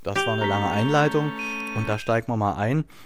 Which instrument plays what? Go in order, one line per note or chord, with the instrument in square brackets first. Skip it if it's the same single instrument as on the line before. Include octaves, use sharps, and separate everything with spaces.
[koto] G4 [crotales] G6 F7 G7
[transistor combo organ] A3 C#4 [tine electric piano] A#5 B6
[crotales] D#7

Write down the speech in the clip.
Das war eine lange Einleitung und da steigen wir mal ein.